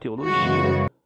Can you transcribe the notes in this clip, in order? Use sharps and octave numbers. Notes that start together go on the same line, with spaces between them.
F#2 C#3 E3 G#3 F#4